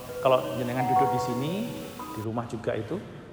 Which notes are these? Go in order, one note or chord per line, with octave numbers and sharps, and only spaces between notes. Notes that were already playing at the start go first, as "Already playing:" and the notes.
B4
D#4
D#4 C#5
D#4
D#4 F#5 A#5
B4 A#5 C#6
B4
D#4
C#5
D#4
A#4
D#4 B5 D#6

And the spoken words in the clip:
kalau jenengan duduk di sini, di rumah juga itu